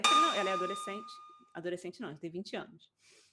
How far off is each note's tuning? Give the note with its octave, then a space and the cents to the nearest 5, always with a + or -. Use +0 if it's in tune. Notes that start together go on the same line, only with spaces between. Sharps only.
D#6 -35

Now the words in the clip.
Eu falei, não, ela é adolescente. Adolescente não, ela tem 20 anos.